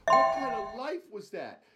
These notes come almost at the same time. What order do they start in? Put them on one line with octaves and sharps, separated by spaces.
E5 C6 G5